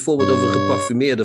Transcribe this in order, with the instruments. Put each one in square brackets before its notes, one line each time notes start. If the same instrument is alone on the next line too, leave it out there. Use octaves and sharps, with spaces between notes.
[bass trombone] G2 [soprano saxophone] C#5